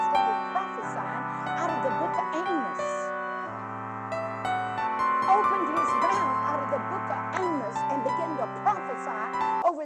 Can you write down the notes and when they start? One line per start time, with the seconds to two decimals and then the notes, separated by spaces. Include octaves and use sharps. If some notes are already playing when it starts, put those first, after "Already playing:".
Already playing: G3 C4 F#4 A5
0.15 G5
0.80 C3 E3 G3 B3 D4
1.46 F#5
1.69 A5
1.91 A5
2.12 F#3 B3 F#4 B5
2.46 G5
2.79 D5
3.45 A2 G3 C4
4.12 E5
4.45 F#5
4.77 A3 C4 F#4 B4 D5 A5
4.99 C6
5.22 C6
5.44 D6
5.77 D6
5.88 C6
6.02 B5
6.10 A2 F#3 A3 C4 C6
7.42 C3 G3 C4 B5
7.76 A5
8.09 B5
8.74 F#3 C4 G4 C5
9.33 B5
9.41 A5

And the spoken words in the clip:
started prophesying out of the book of Amos. Opened his mouth out of the book of Amos and began to prophesy over